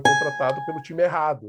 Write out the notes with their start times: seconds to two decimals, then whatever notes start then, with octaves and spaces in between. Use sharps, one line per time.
0.05 G#5